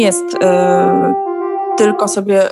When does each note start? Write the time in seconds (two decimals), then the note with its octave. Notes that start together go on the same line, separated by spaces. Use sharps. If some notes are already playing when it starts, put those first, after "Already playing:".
Already playing: F4
0.34 G4
1.26 F4
1.41 G4
1.57 G4
1.71 F4
1.87 G4
1.94 F4